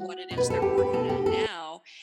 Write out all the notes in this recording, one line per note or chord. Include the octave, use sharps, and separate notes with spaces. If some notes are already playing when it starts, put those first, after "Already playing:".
Already playing: F#4
B2
B4
A4
G4
B4
B2 A4
G4
A4